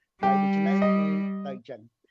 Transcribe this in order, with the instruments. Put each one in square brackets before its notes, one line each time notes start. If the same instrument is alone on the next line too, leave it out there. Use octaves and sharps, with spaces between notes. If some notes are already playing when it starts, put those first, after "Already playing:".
[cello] G3 [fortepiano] G4
[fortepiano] D#5